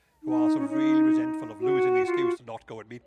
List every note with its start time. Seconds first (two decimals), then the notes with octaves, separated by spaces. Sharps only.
0.23 D#4
0.59 C#4
0.68 D#4
1.61 F#4
2.06 F4